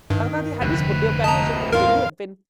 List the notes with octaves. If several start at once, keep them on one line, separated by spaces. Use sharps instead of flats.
G2 D#3
F1 D2 C3 B4
F2 D#5 A5 A#5
E2 A2 C4 F4 A#4 F5